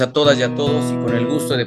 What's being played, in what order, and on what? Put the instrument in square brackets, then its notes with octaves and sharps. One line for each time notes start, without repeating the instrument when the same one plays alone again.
[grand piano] B2 [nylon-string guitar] D#3
[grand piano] B2 [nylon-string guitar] E3
[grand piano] B2 [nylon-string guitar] E3
[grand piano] B2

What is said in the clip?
a todas y a todos y con el gusto de